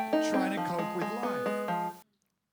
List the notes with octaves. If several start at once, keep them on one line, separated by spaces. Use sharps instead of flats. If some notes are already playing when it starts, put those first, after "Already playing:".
Already playing: A3 G5
D#4
C4
F3
G#3
G#3
B3
G#3
F3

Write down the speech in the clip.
trying to cope with life.